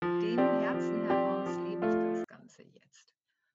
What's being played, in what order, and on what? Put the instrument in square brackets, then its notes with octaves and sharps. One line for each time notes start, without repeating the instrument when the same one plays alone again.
[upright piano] F3
C4 G4 D5
F3
C4 G4 D5
F3
A3 F4